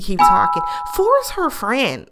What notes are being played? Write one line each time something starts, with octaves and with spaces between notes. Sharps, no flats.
G#5 B5 E6